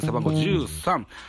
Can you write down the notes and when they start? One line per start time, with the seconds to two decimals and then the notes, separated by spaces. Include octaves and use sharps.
0.03 D#3
0.26 D#3
0.50 D#2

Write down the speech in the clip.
背番号13。